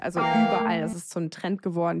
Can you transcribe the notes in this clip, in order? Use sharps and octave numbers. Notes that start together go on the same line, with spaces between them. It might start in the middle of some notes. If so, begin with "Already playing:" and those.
E3 A#3 F5 G5
A3